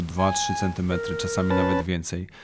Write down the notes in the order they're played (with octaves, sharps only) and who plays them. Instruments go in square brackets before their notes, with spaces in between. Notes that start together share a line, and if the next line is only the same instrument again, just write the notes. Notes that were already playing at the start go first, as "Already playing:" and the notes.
[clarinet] G#5
A#4
[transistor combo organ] C#4 B4 A5